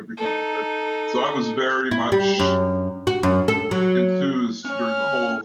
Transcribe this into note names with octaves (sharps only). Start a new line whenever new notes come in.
D#4 A4
E4
G3
F#2
F#4
F#2
A4
F#3
C#4 C#5 F6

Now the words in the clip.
everything that we read, so I was very much enthused during the whole